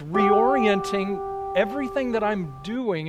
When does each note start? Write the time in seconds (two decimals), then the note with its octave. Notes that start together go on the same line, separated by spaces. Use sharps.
0.14 G4 F#5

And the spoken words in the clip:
reorienting everything that I'm doing